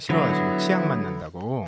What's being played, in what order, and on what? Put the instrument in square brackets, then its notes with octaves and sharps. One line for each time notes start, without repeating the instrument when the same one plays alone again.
[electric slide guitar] D3 F#3 [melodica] B3 E4